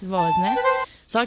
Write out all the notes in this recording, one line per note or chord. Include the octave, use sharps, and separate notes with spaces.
A5
G5
B4
C5